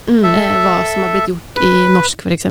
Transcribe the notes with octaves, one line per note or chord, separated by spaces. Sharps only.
A4 E5
B4